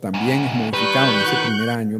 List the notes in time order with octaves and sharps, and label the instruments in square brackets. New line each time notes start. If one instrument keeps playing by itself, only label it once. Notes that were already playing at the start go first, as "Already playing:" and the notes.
[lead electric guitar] D2 G#2
[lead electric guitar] D#3 [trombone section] G3 [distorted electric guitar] B4 [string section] C#6 F#6 G6
[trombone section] A2 F#4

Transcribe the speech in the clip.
también es modificado en ese primer año,